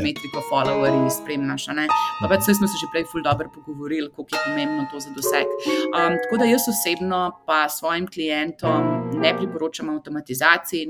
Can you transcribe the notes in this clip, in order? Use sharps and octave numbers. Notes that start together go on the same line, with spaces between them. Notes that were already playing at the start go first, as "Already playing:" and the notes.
C#6
A#4
G#3
E4
A5 A#5 D#6
D#5 A5 F6
F#4 G#4 A4 C#5 C6
D4 D#4 F#4 C5 C#6 C#7
B4 F#5 G#6 B6
F5 G#5 A#5
B2 F3 A#3 E4
A#1 G4